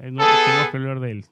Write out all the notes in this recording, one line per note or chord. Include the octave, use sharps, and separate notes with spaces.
B3 G#4 A4